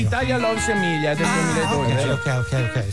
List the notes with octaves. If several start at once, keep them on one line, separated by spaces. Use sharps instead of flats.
B2
E4
G#4
G3
G#2
A#5
A#4
D#4